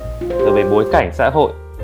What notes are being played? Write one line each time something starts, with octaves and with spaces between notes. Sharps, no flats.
F4
C5
G4